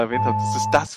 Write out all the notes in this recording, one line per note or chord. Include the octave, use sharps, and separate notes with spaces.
G#2 A5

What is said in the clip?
erwähnt haben. Das ist das